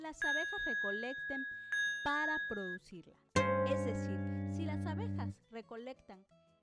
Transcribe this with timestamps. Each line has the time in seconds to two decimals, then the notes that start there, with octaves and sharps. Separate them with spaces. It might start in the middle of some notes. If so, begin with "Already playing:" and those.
0.22 G#6
1.72 G#6
3.36 G2 C#4 C5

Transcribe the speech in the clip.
las abejas recolecten para producirla. Es decir, si las abejas recolectan